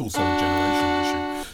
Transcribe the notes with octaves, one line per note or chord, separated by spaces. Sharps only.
D4 F#4